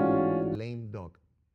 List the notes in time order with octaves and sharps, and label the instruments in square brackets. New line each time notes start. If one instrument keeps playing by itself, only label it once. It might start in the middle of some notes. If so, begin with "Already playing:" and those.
Already playing: [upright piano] A1 G#2 G#3 D4 F#4 [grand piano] C#4 F4